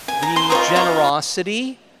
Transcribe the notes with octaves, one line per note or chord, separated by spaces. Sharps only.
G#5
A#5
C6
C5 D#5 A#5 C#6
F4
A#5 C#6